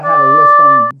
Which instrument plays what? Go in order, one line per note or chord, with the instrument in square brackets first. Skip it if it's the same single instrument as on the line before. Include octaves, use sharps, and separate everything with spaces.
[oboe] D5